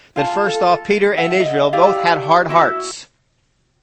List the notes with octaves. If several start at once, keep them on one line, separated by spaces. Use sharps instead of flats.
F4 F5 A5
A4
E5 F#5
D#5
E4 G4 D5 F5
E4 F#4 E5